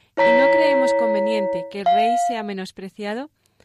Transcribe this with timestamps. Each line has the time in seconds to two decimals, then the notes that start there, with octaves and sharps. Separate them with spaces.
0.17 E4 C#5 A#5 B6
1.86 F5